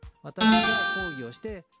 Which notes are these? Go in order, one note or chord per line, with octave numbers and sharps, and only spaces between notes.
A3
F4
G4